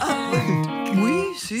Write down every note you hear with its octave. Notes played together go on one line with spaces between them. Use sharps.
A#3 C#4
F4
D#3 D#4
A#3 C#4
F3 F4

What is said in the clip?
Ah, euh, oui, si.